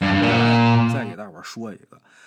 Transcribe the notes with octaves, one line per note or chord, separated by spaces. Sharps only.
G2
G2
A#2